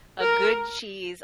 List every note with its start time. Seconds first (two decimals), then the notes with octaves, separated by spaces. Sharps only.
0.21 A#4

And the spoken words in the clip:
a good cheese.